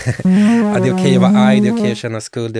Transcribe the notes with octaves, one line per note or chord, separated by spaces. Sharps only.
F#3
G#3
A#3
G#3
F#3
F#3
G#3
A#3
G#3